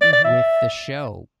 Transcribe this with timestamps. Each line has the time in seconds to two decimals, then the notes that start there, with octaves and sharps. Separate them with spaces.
0.01 D5
0.13 D5
0.24 E5